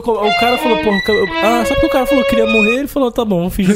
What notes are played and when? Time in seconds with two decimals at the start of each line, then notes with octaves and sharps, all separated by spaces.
0.25 F5
0.62 D#4
0.93 B6
1.31 E4
1.65 C#5
2.08 C#5
2.44 D#6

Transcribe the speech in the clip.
O cara falou, porra, ah, só porque o cara falou que queria morrer, ele falou, tá bom, vamos fingir